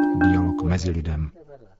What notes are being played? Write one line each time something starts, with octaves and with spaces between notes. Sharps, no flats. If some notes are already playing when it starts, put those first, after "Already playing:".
Already playing: D4 F4
D4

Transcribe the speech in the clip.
dialog mezi lidem.